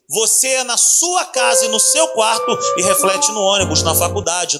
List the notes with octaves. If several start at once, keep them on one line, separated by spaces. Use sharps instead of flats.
C5
B4 D6
C#5
C#5
D4
A5
A#1 F#2 F3 F4